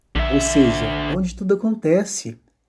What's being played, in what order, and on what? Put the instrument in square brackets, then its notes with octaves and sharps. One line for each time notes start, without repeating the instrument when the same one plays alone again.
[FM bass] A#1 [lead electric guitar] D3 E5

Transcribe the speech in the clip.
ou seja, onde tudo acontece,